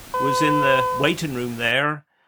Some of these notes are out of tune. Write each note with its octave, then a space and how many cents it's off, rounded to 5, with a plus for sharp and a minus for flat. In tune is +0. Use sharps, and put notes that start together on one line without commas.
B4 +40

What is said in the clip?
was in the waiting room there